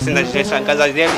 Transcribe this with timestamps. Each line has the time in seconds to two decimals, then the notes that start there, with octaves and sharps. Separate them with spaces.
0.01 C3
0.12 F3
0.23 B3
0.34 G3
0.45 G#3